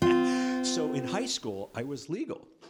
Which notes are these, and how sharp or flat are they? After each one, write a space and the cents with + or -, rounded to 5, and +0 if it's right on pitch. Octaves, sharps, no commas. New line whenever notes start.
C4 -35 F4 +0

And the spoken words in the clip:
so in high school, I was legal.